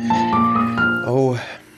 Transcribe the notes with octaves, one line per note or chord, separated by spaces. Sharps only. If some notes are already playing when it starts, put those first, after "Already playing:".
Already playing: A#2
F3 A5
A#2 D6
A#2 D#6
F3 F6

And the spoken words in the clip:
Oh,